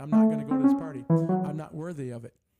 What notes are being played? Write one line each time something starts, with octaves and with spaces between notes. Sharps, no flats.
A3
C4
C#4
E3
F#3